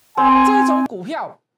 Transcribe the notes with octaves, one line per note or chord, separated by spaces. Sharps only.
C4 G#5